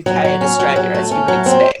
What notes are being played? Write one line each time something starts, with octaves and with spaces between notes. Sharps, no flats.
F#3
F#3
C#4
F#3
F#3
A3
C#4
F#3
C4